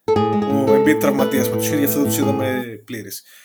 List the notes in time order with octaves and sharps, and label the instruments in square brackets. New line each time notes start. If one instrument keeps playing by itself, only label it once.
[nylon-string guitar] A4
A2 G#4
G#3
G#4
A2
G#3 A4
A2
G#3
A3 B4
A2
A2
E3
A3
A2
G#2 G#4
G#3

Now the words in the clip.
ο Embiid τραυματίας με τους Heat, γι' αυτό δεν τους είδαμε πλήρης.